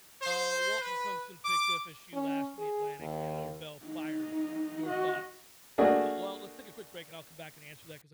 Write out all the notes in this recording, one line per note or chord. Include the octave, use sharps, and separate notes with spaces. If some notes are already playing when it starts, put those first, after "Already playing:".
C5
B4
D6
C#4
G#4
D#2
D#4
F#4 D#5
A3 A#3 D4 F#4 G#4